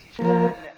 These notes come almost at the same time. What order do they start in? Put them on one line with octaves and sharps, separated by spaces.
A#3 F3 A#4